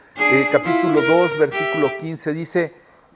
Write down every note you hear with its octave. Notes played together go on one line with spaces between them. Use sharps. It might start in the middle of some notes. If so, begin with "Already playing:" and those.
D4 G#4
E4 F4
A#4
G4 E5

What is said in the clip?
Eh, capítulo 2, versículo 15 dice,